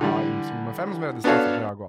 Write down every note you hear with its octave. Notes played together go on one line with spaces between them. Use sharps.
D3 E3 G3
B3 D4 F#4 A4 C#5 F5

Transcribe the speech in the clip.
ha inn som nummer fem, som redder straffer for Jago